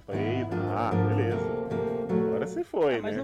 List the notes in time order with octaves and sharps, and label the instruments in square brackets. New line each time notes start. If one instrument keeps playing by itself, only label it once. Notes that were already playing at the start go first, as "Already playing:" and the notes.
[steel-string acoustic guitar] G#2 D#3 G#3 B3 E4
G#2 F3 A#3 D4 F4
G#2 F3 A#3 D4 F4
D2 C3 F3 A#3
D2 C3 F3 A#3
A#2 F#3 A3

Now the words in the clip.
Falei, eita, ah, beleza. Agora você foi, Ah, mas né?